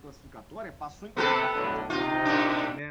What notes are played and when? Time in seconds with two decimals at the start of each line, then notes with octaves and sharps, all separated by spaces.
1.17 C3 B3 A4 B4
1.55 B1 A2 D3
1.90 C3 D#4 F4
2.25 A2 D4